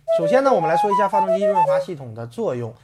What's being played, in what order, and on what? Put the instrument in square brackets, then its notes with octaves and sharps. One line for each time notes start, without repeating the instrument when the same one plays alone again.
[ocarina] E5
D5
C5
G#5
G#5
B5
A5
E5
D#5
A5
C#5